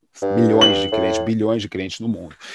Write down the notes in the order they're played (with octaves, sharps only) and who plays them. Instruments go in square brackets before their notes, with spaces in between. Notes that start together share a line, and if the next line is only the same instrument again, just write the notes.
[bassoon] G2
[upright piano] F#7
[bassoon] A2